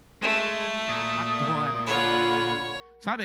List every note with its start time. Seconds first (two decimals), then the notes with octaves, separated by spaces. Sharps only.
0.22 G#3 A3
0.89 A#2 D#6
1.87 D3 F4 C#5 F#5 B5